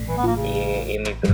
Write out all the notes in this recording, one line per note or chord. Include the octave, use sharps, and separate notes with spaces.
E3
B3
A#3
C#3